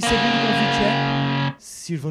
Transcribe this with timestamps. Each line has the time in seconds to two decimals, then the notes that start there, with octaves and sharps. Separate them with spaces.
0.03 C#3 A#3